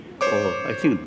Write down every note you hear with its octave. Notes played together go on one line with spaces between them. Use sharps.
C5 C#5 D6